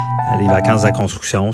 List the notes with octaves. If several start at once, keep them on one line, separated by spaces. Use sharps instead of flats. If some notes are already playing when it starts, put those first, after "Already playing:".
Already playing: B2 G5 B5
F#5 A5
G3 D4
E5 G5
B2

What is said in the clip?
euh, les vacances de la construction.